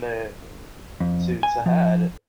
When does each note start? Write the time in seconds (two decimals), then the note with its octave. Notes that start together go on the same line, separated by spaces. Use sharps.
1.00 F2
1.43 G#5
1.66 F3